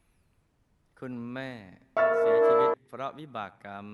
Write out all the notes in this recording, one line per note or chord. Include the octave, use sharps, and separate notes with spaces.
A#3 A#4 B4 E5 C#6 F6 A6
D4
D4 E4
D#3 E3 A5